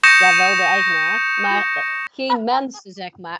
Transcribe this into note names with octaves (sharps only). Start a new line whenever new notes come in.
C#6 D#6 G6 A#6 C#7 E7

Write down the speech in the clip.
Ja, wel de eigenaar, maar eh, geen mensen, zeg maar.